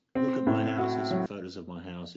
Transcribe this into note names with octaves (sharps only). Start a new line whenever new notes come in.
C4
A2
F#4
F#3